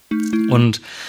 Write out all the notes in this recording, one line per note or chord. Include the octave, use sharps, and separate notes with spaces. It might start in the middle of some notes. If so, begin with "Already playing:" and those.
A3 D#4
A3 E4